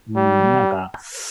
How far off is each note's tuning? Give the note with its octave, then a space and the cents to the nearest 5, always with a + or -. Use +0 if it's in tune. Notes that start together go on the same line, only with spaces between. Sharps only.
G3 -25